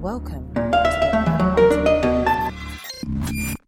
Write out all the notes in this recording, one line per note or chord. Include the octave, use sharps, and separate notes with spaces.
A#2
F5
E5
E5
A3
E3
F#3
A#4
D4
D#5
B2
A5